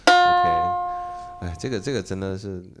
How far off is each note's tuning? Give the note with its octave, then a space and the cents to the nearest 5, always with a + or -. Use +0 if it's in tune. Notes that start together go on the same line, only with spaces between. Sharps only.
F4 +30